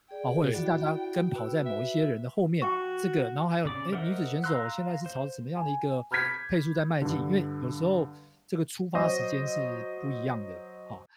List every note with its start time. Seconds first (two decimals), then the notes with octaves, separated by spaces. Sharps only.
0.11 G#4 D5 G5
0.54 E4 F#4 D5 F#5
1.36 B4 E6
1.66 E5
2.62 F#4 G5 C#6
3.65 C#3 D5 D6
3.93 A#4 C5 D#5 E5 F#5
4.44 F5 A#5 C6 E6 F#6
5.06 C5
5.57 G#5
6.11 B5 F6 G6 G#6 B6
7.02 G2 D3
8.94 F#3 C5 D#5